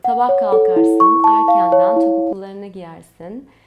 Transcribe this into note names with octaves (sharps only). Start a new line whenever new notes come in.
F#5
C#5
A4
E4
C#6
A5
F5
C#5
E4